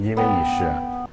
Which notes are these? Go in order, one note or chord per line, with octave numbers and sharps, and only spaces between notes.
B3 G5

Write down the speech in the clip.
因为你是